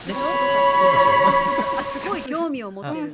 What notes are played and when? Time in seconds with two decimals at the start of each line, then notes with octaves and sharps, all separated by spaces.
0.13 C#5 B5